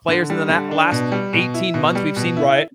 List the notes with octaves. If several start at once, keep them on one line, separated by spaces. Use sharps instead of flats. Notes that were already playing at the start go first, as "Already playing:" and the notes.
D3
G3
D3
D4
B2
G3
B2
E4
B2
G3
B2
E4